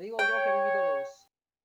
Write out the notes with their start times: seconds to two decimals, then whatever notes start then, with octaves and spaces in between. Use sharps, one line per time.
0.19 C#5 G5